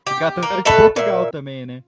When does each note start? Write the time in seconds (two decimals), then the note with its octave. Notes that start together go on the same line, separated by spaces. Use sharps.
0.07 G4
0.43 A#3
0.65 B2 A3 A4 B4
0.96 A#2 E5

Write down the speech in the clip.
Esse gato era de Portugal também, né?